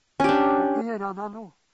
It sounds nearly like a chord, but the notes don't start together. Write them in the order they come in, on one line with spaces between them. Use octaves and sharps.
C#4 G4 D4